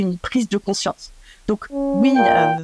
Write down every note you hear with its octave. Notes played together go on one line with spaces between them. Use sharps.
C#4
A#2 G5